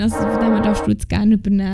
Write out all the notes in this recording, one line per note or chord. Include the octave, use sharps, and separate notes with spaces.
D3 D#3 C4 C#4 D#4